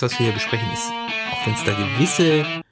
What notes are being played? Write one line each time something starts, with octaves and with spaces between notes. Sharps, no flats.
B3
A#3
A3
A#3
A3
B3
A#3
E3
D3
C#3
D#3
D3
E3
D#3
E3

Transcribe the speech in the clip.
was wir hier besprechen, ist, auch wenn es da gewisse